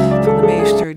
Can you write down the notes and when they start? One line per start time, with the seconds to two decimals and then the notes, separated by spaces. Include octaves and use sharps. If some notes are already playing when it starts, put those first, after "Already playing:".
Already playing: C#2 C#3 F#3 E5
0.11 D5
0.27 A4
0.43 A4
0.59 G#4